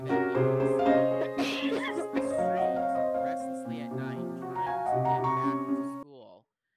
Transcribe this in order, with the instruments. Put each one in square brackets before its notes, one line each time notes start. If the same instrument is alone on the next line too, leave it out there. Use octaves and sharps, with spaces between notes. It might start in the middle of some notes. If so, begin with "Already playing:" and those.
Already playing: [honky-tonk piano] C3
[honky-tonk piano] C#4 [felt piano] F#4 A#4
[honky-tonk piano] C3 [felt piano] G#4 C5
[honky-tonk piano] C#4 [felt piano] G#4 C5
[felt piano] F5
[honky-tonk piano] C#4 [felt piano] C5 D#5
[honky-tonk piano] G#4
C#4
C#4
G#4
[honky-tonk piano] C#4 [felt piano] C5
[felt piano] C#5
D#5
[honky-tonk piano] F#3 [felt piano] C#5 F5
[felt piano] D#5 F#5
[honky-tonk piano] C4
[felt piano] C#5 F5
[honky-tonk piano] C4
[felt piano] C5 D#5
[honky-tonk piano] C4 [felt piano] C#5 F5
[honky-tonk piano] C4
A#2
C3
F3
F#4
[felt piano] A#5
[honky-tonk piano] F#4 [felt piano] F5 G#5
[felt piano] D#5 F#5
[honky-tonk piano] C3
[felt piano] F#5 A#5
[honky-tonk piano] C3
[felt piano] A#5 C#6
[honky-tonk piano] C#4
C#4